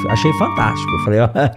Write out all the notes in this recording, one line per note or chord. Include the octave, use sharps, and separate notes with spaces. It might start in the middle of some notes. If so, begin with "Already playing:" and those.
Already playing: G2 C#6
A#5
G3 C#6
D6
D3 C#6
A#3 D6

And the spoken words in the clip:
Achei fantástico. Eu falei, ó,